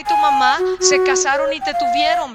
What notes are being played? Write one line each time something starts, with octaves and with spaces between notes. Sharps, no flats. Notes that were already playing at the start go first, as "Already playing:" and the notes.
G#5
F#4
F#4
C#5
G5
F5